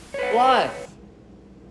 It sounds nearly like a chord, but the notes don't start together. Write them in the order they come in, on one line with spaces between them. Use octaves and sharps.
C#5 B4 F#5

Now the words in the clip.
life.